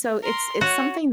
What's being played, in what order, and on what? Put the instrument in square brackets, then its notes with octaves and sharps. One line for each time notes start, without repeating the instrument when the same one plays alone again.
[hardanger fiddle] A#4 C6
[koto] F#4 [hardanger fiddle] C#5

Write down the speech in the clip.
so it's it's something